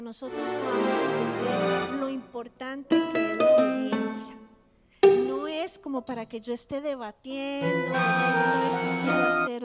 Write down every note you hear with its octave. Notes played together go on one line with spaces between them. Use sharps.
A#2 D4 F#4 A4
G#3 A#3 E4 G4 C5
A#2 D#3
F2 G3 D5 F#5 D#6
E4
E5
D#5
C4
A3
G4
E3 F3 B4
F2 G5 C#6 D#6
A#4
C4 F#5
D4 F4 D#5 F5 D#6